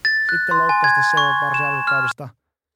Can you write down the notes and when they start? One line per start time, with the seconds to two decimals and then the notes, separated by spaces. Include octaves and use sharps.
0.05 A6
0.29 F#6
0.51 C6
0.69 G#5
0.84 G#6
1.17 C#6
1.54 E7
1.87 F6